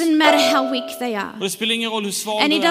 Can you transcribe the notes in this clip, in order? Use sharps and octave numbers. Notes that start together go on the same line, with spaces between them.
G3 A#3 E5 F#5